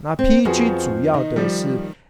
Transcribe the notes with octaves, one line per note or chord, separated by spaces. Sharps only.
C4
F2 F3 B3 F#4 G#4
D#3 D#4
F3 G3